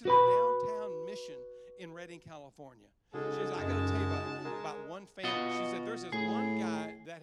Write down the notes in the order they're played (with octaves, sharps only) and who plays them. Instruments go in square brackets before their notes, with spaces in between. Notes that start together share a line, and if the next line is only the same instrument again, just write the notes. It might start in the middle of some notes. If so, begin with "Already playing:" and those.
[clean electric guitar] F#4 B4 B5
[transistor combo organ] C#3 D#4 F#4 [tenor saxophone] G#3 [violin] A4
[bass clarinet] F#2 [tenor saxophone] G#3 [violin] A5
[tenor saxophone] G#3 [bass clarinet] A#4
[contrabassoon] B2 [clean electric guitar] F4 F#4 D#5
[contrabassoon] A2 [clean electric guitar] G#4